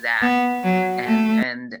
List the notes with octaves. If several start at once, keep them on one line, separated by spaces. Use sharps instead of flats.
B3
F#3
A3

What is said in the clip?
that and and